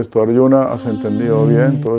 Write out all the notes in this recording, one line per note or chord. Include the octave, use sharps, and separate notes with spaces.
C4
D3